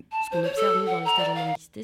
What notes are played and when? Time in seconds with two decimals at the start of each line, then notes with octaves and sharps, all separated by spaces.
0.12 A5
0.31 C5
0.44 C#5
0.57 A4
0.86 F#5
1.05 A#5
1.19 D5
1.35 F5